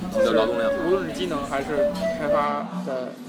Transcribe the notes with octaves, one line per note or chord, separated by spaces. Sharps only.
C#5
C5
D5
C#5
C#5
D5
E5
D5